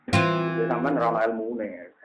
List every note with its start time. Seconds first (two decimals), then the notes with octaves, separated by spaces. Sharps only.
0.13 E3 C4 F4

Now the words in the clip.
Khusus sampean ora ilmu nih.